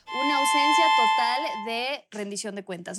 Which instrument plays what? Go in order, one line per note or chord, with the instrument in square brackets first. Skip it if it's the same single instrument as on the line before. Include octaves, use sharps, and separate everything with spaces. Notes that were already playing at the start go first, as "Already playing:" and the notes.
[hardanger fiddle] A5 C6